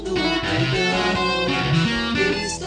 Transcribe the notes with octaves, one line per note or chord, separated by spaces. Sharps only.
F#4
G2
C3
A4
G#3
C5
C#3
C#2
E3
A#3
D4
A5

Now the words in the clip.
do perdão. Isto